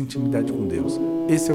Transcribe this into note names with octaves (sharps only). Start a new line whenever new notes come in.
C#3
A#2
C3
C#3
E3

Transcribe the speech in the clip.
intimidade com Deus. Esse é